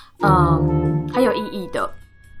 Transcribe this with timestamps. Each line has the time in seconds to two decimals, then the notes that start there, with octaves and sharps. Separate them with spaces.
0.21 D#2 D3 F3 A#4
0.68 A4
1.14 B4